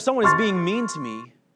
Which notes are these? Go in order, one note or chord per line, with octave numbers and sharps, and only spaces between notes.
C6 C#6 F6 A6